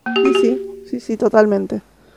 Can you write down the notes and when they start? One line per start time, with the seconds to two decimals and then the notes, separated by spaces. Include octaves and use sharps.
0.06 A#3
0.16 G4
0.25 F#4
0.35 G4